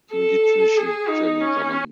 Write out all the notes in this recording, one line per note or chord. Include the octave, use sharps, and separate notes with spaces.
A4
G#4
D#4
C#4